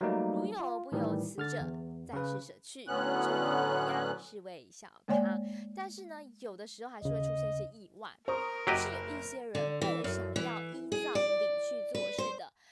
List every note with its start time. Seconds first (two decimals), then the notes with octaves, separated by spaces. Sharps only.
0.01 F#3 G3 A3 A#3 D#4
0.60 F4
0.92 A2 D#3 E3 G3
1.38 D3 F6 A6
1.60 E2
2.13 C#3 B4
2.87 A2 D3 F#3 B3 C#4 F#6
5.08 G#3 A#3 C#5 D5 G#5
7.02 D#2 C#3 D#5
8.28 A#4 C5 A#5 C#6 D#6
8.67 F#1 F#3 G4 D#5 F#6
9.55 D3
9.81 E3
10.04 F#2
10.36 E3
10.92 G#4
11.15 D5
11.95 B4
12.18 C5